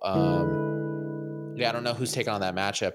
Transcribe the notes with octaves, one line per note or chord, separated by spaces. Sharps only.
D3 G#3 E4 B4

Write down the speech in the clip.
Um, yeah, I don't know who's taking on that matchup.